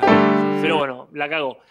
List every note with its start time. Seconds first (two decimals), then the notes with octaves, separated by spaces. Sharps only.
0.02 G4
0.07 D3 G3 A3 A4